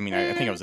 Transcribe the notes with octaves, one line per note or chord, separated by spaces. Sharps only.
F4